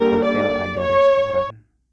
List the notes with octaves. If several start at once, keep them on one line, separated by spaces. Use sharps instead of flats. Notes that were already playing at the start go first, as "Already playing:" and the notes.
Already playing: D3 G3 A#3 A#4
D5
C#5